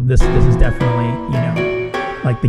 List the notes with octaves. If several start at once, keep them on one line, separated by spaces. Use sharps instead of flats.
A#2 E3 F3 A#3 C4 F#4
C#5
A#3 E4 B4 D5 E5
A#2 E3 A3
F#4 C#5 D5
G4 A4 C#5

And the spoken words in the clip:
this this is definitely you know like the